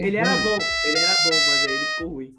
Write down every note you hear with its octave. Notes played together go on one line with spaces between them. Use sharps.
D#5
E5
F5
E5
D#5